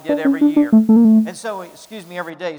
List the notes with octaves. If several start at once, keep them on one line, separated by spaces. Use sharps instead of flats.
D4
C#4
D4
D4
A3
A3
A#3
A3